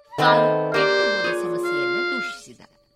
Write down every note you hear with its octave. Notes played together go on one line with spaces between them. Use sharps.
D#3 A3 B3 C4
A#3 D4 G4 C5 D5
F4 G#4 B4 C#5
F5